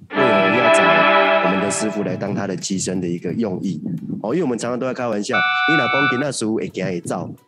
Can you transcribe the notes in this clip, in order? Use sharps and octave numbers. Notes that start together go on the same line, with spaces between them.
G3 D4 E4 E5 G#5
F#5 D6 E6